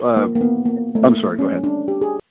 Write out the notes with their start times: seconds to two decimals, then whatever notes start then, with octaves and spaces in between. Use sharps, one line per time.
0.17 A#3
0.35 A#3
0.41 B3
0.65 A#3
0.95 A3
1.02 A#3
1.39 C#4
1.64 D4
1.88 G4
2.01 G#4